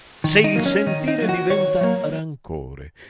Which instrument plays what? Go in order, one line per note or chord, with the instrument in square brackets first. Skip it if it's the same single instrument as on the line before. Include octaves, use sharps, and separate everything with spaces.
[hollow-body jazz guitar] D#3
D#4
F#3 A#3
C#4
D#3 D#4
D#4
F#3 A#3
F#4
D#3 C#5
F#3 A#3